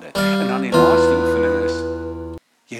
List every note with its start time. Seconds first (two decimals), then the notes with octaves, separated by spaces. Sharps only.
0.15 G3 F5
0.72 E2 F4 B4